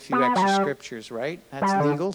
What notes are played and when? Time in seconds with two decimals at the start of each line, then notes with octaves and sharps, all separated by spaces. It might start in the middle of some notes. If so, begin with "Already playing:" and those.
0.12 B3
0.36 F#3
0.42 G3
1.62 G3
1.80 D3